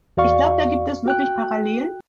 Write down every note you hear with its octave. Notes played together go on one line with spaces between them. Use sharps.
E2 F#4 D5 F5 C#6
F#4 G5 F#6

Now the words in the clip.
Ich glaube, da gibt es wirklich Parallelen.